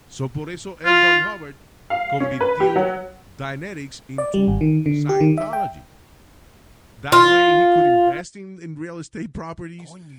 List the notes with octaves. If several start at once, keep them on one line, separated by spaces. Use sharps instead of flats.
F4
F5
C#4
B4
G4
F#3
D5
G3
G#1
D#3
D3
G4
D#3
E5
G5
F4